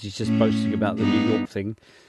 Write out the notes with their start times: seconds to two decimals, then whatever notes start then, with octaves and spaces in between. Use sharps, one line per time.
0.23 A2 A3 C#4
0.98 G2 B3 D#4